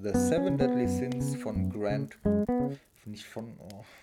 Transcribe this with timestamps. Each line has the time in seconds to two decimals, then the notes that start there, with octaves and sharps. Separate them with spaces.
0.14 F#2 B3
0.37 C#4
0.49 C#3
0.61 B3
0.85 F#2
1.20 C#3
1.55 F#2
1.90 C#3
2.25 F#2 G#3
2.49 B3
2.60 C#3